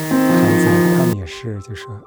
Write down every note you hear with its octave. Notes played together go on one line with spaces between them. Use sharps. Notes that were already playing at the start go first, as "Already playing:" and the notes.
Already playing: D#3
C4
F3
F3
F3
F3